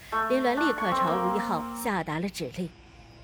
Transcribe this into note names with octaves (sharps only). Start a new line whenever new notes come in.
A3
D4
C#6
C4
A#3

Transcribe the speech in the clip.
林鸾立刻朝吴一浩下达了指令。